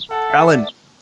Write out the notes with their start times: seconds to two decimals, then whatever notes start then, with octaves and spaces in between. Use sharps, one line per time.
0.10 A4 F#5
0.30 E5
0.49 D5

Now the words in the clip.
Alan,